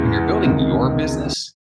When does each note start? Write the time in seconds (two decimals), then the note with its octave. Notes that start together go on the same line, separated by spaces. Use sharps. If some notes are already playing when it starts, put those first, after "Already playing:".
Already playing: E2 C#3 E3 G#3
0.45 C#2 C3 D#3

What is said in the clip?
when you're building your business,